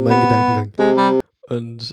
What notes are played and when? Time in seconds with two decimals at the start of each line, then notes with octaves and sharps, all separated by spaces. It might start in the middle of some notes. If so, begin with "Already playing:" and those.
Already playing: C3
0.10 B3
0.79 C3 G#3
0.97 G3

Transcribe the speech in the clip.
mein Gedankengang. Und